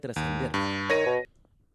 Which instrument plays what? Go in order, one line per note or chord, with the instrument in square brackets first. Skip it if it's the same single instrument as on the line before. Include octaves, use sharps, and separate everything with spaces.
[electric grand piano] D#2
G2
[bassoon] D#3 [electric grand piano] C#5 A#6 D#7
[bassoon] B2